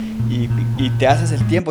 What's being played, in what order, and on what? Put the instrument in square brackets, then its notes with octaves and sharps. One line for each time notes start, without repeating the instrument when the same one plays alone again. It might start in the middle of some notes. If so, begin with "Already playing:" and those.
Already playing: [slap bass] A3
A#2
A#2
A#2
A#2
A2 G#3